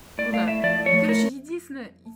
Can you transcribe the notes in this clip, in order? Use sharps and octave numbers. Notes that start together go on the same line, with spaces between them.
A2 D5
A3 F5
A2 E5
F3 D5
A2
C#5
A3
A2 A#4